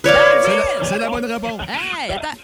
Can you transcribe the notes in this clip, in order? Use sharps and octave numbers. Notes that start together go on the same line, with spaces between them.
B4 C#5 D5 F5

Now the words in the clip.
David! C'est la, bonne réponse. Hey, attends.